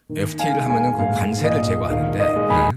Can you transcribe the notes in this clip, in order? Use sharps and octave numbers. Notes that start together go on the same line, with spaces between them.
D#3
F5 G#5
G#3
F5 G#5
G#2 F5
A#1 D#5
D#3 F5
D#5
G#3
G#5 B5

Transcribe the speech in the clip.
FTA를 하면은 그 관세를 제거하는데 네.